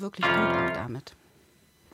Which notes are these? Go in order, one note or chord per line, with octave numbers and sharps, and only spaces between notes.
F2 C3 G3 C#4 F4